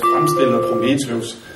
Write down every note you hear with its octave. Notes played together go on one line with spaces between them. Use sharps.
F4 D6
C5
F4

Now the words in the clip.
fremstiller Prometheus,